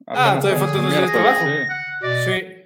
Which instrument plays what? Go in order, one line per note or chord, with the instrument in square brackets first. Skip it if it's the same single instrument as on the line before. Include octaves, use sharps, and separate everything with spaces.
[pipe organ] C#3
[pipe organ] D3 [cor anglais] G#4
[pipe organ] A#6
[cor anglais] F#5
[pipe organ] B2 D#5 [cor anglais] D5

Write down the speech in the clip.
ah, todavía faltan dos días de trabajo. Sí.